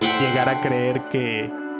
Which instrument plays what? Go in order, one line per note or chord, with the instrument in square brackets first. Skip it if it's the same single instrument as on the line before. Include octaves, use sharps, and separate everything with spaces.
[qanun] C5 E5 F#5 G5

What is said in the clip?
llegar a creer que,